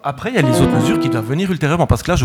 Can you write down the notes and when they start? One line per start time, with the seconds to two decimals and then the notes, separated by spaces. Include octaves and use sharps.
0.43 D#4
0.53 F3
0.63 B3
0.73 D#3
0.83 E4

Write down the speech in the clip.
Après, il y a les autres mesures qui doivent venir ultérieurement, parce que là, je